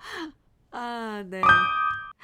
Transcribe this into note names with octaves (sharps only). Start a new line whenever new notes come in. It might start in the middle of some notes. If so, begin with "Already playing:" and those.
D6 D#6 G6